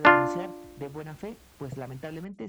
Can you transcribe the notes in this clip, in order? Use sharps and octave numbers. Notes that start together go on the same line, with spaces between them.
D4 F4